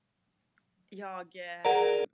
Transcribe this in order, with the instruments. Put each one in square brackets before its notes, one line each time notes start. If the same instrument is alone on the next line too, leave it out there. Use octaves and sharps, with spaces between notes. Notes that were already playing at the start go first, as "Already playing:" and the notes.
[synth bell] G#4 A#4 D5 [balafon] F#5 A#5